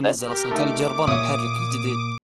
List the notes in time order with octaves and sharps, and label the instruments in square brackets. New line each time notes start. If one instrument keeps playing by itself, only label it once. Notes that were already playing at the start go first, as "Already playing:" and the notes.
[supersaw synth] G4 A#4
[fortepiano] A3 D#4 E5 [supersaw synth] D6
[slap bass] A#2 A#3 [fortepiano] C#5 E5 [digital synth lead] D#6